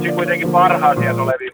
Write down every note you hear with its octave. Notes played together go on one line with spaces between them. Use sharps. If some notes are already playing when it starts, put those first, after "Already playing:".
Already playing: D3 F3 A#3
D5
C#5
D3 F3 A#3 C5
C5
C#5
C5
A#2 F3 G#3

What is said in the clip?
siinä kuitenkin parhaasias olevia